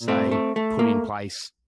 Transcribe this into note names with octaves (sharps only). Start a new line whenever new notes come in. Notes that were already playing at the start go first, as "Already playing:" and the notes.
Already playing: A#2
A3 C4
A3
A3
A#3